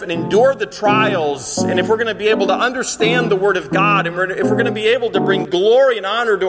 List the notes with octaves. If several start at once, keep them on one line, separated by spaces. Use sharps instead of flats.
C3 F3 A3
C3 D#3 G3 C4 F4
A2 F#3 A#3 C#4
G#3 B3 D4
E3 G#3 C4 F4
E3 G#3 C4
B2 G#3 C4
D3 G3 A#3 D#4 F#4